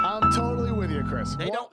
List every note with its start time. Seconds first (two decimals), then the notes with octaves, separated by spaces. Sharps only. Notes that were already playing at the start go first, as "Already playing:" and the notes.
Already playing: E6
0.22 E2 C#3 G3 B3 E4 E6
0.58 E2 B2 G3
0.95 A#1 G#2 E3 G#3 B3
1.32 C#3